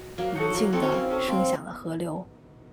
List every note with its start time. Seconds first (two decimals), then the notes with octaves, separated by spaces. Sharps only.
0.18 F#3 A#3
0.35 D#4 F#4 A4
0.55 F#3 A#3
0.73 C4 D#4 F#4 A4
0.82 C#4
0.91 A#3 C4
1.10 C#4 A4
1.28 A#3 C4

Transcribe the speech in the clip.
匀静的声响的河流，